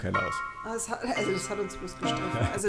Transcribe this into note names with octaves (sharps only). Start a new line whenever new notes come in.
C6 C#6 E6 F6 A#6 C#7
C3 C7 F#7
C3 D#3 A#3